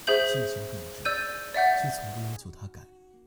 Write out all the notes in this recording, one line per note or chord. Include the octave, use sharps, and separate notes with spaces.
G#4 C5 E5 G6 F#7
D5 E6 G6 D#7
D5 E5 F#5 G6